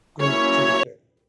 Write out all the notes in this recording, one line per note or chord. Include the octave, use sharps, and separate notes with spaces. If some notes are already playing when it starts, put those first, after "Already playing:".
F#3 A#3 C#4 E4 C#5